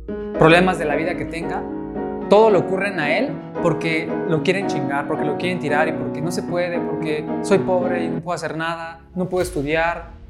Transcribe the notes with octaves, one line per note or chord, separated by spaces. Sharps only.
G#3
C#4 E4 B4 D#5
G#3
C#4 E4 B4 D#5
D#3
G#3 C#4 F#4 A#4
D#3
G#3 C#4 F#4 A#4
F#3
A#3 C#4 F#4
F#3
A#3 C#4 F#4
E3
A#3 D#4 G#4 B4
E3
A#3 D#4 G#4 B4
C#3
F#3 A#3 D#4 F#4
C#3
F#3 A#3 D#4 F#4
B2
F#3 C#4
B2
F#3 C#4
E3
A#3 D#4 G#4
E3
A#3 D#4 G#4
B2
G#3 C#4 F#4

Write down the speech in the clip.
problemas de la vida que tenga, todo le ocurren a él porque lo quieren chingar, porque lo quieren tirar y porque no se puede, porque soy pobre y no puedo hacer nada, no puedo estudiar,